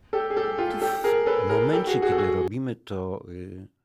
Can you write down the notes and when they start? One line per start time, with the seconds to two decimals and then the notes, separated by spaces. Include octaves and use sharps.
0.13 G4 A4
0.30 G#4
0.37 G4 A4
0.58 F4 G4
0.82 G4 A4
1.04 G#4 A#4
1.26 A4 B4
1.49 G#4 A#4
1.73 G4 A4
1.87 F#4 G#4
2.02 F#4 G#4
2.12 A4
2.17 F#4 G#4